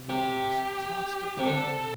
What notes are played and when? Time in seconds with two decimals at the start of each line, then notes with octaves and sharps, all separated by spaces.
0.09 C3 G4
1.38 C3 G4
1.46 D3 A4